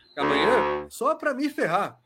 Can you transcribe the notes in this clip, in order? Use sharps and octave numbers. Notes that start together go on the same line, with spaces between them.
D2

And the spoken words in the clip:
amanhã, só para me ferrar.